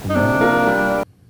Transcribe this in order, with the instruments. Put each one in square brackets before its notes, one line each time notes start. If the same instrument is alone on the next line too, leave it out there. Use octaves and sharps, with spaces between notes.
[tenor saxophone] D#4
[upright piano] C3 [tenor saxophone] D4
[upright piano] F3 A#3 F4
G3